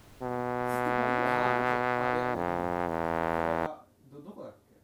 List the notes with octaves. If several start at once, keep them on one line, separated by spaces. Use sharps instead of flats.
B2
F2
E2